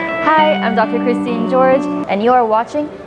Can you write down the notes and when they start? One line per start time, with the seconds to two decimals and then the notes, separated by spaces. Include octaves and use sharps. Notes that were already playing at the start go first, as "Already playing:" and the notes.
Already playing: E4
0.09 E5
0.38 G3 F#5
0.83 D4
1.28 F#3
1.72 D4